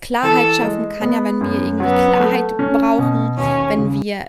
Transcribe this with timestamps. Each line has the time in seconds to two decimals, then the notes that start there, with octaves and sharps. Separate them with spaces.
0.23 E3 A4
0.62 G#3
1.02 B3
1.41 F#2
1.80 F#3 B3
2.20 A3
2.59 C#4
2.98 B2
3.37 D#2 C#4
3.77 C#3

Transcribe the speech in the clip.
Klarheit schaffen kann, ja, wenn wir irgendwie Klarheit brauchen, wenn wir